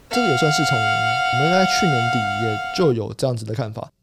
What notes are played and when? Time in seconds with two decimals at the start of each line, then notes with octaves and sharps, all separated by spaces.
0.11 F5 F#5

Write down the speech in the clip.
这个也算是从我们应该去年底也就有这样子的看法。